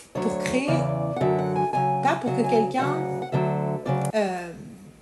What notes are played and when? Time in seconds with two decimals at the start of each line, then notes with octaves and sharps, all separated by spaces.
0.15 D2 D3 F#3 C#5
0.68 E2 C#3 E3 D5
1.16 F#5
1.20 F#2 D3 F#3 E5
1.39 F#5
1.56 G#5
1.73 E2 C#3 F#3 G#5
2.26 D2 C#3 F#3 F#5
2.44 G#5
2.79 D2 C#3 F#3 F#5
3.22 F#5
3.32 D2 D3 F#3 E5
3.85 D2 C#3 F#3 D5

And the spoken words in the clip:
pour créer pas pour que quelqu'un euh,